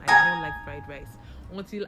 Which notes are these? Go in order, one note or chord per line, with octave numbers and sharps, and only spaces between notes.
G#5 A#5 D#6